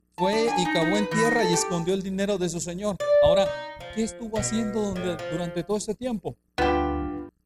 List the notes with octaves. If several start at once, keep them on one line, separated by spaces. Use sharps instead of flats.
A5
D4
G#5
D#4
D#4
B4
E3
D#4
A4
G4
D5
D#4
F3
B2
A2
F3
D2 G2 B3 F4 G4 E7